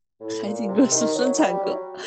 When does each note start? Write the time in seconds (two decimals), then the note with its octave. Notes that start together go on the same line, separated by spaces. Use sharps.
0.21 A2
0.45 A#2
0.69 C3
0.91 D#3
1.15 F#3
1.38 G3
1.63 F#3